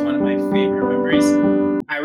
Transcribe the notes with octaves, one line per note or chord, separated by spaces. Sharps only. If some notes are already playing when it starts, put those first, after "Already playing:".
Already playing: B3 D4
G3
G3
B3
D4
G3